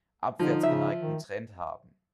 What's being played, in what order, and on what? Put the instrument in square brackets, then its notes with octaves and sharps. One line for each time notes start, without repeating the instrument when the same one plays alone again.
[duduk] D3 [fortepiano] F3 [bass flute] D#4
[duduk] C#3 [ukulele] E5
[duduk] D#3